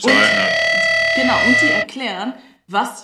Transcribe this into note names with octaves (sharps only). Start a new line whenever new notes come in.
D#5 E5